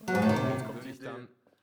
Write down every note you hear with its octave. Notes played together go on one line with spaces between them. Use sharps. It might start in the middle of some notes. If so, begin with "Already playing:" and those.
F#3
G#2
A2
D#3
C3